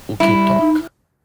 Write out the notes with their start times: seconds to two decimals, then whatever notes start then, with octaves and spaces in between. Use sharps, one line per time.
0.20 G3 E4
0.61 D#4